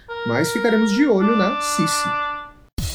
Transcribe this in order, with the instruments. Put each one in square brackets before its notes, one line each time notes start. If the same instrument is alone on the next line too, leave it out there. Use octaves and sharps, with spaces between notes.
[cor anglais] A#4
D4